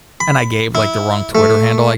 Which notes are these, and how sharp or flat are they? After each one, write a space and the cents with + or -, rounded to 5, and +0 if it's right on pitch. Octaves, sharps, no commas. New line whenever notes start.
B5 +20
E4 -20
A3 +0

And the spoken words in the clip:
and I gave like the wrong Twitter handle, I